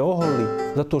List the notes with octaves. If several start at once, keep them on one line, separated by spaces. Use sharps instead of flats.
A2 G3 C4 A4
G4